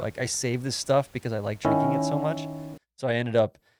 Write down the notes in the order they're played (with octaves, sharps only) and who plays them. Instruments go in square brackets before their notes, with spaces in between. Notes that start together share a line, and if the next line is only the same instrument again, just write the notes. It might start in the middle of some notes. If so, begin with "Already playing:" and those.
[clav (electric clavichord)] D#3 C#4 E4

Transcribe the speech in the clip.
like I save this stuff because I like drinking it so much. So I ended up